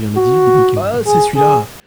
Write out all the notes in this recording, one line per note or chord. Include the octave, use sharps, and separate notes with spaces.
F#4
G#4
G#4